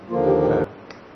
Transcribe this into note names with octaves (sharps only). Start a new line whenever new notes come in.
D#2 D3 F3 A#3 F4
G4
G4